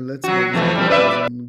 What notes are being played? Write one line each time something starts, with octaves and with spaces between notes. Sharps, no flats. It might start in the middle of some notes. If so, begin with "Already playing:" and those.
F#3 F#4
F2 E3 A3
G3 C4
B4 D5 E5